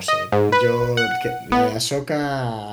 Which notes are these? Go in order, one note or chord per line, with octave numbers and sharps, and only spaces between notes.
D#5
G#2
B4
F#5
B3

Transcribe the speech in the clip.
sé. Yo. la de Ahsoka,